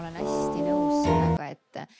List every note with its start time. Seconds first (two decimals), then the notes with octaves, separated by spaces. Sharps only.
0.17 D2
0.57 D4
1.04 E2 F4 A#4